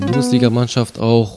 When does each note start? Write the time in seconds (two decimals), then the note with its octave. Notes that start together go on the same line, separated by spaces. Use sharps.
0.02 C#4
0.07 F3
0.13 B3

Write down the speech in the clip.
Bundesligamannschaft auch